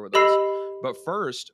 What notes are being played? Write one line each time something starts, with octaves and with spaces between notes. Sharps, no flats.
G4 A4 D#5 B5 E6 C7